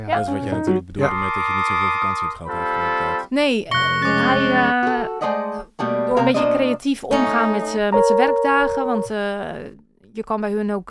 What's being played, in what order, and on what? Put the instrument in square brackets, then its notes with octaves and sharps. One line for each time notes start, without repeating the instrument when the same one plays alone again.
[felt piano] F5
C#4
D#4
F#3
[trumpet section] A#4 A5 C6 D6 D#6
G3 C4 F4 A4 C5 B5
[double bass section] F1 [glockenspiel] C#6 F#6 [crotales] A#6 C#7 G7
[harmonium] G#3 C#4 [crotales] D6 F#6 [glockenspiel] A6
[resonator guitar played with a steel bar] F#4 A4
G#3 A3 C5 D5 D#5 F#5
B2 G3 A3 A#3
C3 A#3 A#4 F5
B2 A#3 D4 C5 D5 D#5
[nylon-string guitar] A3 C#4 [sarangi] D#4
[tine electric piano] A#4 C#5 A#5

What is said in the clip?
Ja. Ja. Dat is wat jij natuurlijk bedoelde met dat je niet zoveel vakantie hebt gehad de afgelopen tijd. Nee, eh, hij... eh, door een beetje creatief omgaan met z'n met zijn werkdagen. Want eh, je kan bij hun ook...